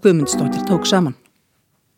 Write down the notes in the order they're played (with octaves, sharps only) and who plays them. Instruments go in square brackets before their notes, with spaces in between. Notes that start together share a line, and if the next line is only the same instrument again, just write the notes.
[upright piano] F#4
[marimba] G3 B3 D#4 [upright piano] G4
[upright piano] G4
G#4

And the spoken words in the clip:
Guðmundsdóttir tók saman.